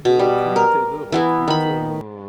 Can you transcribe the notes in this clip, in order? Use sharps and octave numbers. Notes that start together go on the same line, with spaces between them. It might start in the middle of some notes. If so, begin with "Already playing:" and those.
B2
G3
A#4
E3 B3 E4
D#3 B5